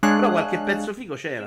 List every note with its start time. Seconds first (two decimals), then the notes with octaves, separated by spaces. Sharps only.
0.03 G#3 D4 G#4 C#5 F5 F#6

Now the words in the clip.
Però qualche pezzo figo c'era.